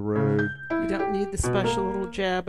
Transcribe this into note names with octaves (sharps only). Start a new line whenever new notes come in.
C#3
G6
E4
G4
B2
A#3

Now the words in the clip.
road. You don't need the special little jab